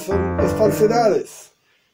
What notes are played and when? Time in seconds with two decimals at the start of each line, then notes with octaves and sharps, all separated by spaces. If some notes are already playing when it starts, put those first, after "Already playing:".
Already playing: D#4
0.11 F2
0.38 G1 D4
0.65 D#3 D4
0.93 C4